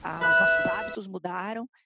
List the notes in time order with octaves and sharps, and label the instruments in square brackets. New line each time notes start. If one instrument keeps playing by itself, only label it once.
[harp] B4 F#6 [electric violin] E5